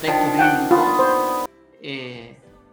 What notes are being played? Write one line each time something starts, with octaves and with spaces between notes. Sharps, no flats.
D#3 F3 D4
F#5 G5
B3 F4
C5